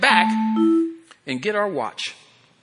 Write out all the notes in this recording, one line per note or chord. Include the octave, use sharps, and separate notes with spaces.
A3 A5
A3
A3
E4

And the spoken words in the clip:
back and get our watch.